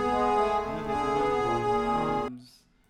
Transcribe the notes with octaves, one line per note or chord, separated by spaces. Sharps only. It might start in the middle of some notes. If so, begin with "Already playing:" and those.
Already playing: B3 G#4
G#3
A3
A3
D3 G#4
B3
A#2
A#2
D#3